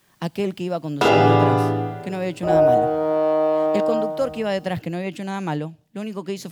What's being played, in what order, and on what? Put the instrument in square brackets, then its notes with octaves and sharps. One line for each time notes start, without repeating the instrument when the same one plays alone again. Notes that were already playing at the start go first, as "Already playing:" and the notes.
[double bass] A2 E3 [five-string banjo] B3 [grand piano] D4 G4 [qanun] G#4 E5 F5
[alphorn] D#3 [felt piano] D#5 F#5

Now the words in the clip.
a aquel que iba conduciendo detrás, que no había hecho nada malo. El conductor que iba detrás, que no había hecho nada malo, lo único que hizo